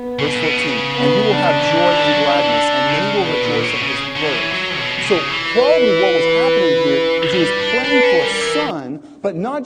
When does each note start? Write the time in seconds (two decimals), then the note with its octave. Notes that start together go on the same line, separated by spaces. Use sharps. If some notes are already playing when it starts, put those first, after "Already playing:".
Already playing: B3
0.19 C#3
0.27 B2
0.35 A#2
0.43 B2
0.57 C#3
0.95 B3
1.34 D4
1.59 E3
1.72 D3
1.91 E3
2.01 G3
2.10 F#3
2.30 E3
2.49 D3
2.87 C#3
3.24 B2 B4
3.44 A#2
3.63 B2 C#5
3.82 C#3
4.16 D3
4.27 E3
4.52 F#3
4.78 B2
4.99 B2
5.04 C#3
5.29 E3
5.54 B4
7.33 G3
7.59 D4
7.84 D4 B4
8.03 C#4
8.22 G3 A#4
8.41 E3